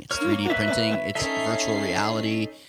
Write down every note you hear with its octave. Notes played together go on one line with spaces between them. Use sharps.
A#3 C#5 F6
B4 C#5 E5
C#4 D#4 A4 E5 C7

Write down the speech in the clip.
It's 3D printing. It's virtual reality.